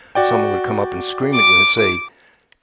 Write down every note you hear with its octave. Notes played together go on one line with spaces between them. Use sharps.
F#4 D5 G5
D6